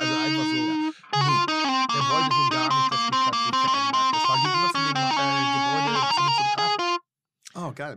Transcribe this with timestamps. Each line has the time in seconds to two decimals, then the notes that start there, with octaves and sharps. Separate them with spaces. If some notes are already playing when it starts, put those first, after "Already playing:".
Already playing: D#4
1.13 G#4
1.21 F#4
1.28 F4
1.48 D#4
1.64 C#4
1.69 C4
1.89 A#3
2.01 C#4
2.10 C4
2.31 F4
2.51 D#4
2.70 C4
2.92 A#3
3.12 C4
3.33 A#3
3.53 C4
3.68 C4
3.73 C#4
3.93 C4
4.13 D#4
4.24 F4
4.34 D#4
4.44 F#4
4.54 F4
4.75 C#4
4.95 C4
5.11 D#4
5.16 C#4
5.87 A#3
5.95 C4
6.02 C#4
6.10 D#4
6.17 F4
6.28 A#4
6.38 G#4
6.59 G#4
6.79 F4